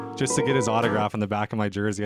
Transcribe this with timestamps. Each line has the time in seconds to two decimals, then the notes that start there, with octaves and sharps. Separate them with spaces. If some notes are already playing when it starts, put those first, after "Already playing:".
Already playing: A2 F#3 A#3 C#4
0.30 B4
0.39 A#4
0.50 B4
0.82 C3 F3 A#3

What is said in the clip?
just to get his autograph on the back of my jersey.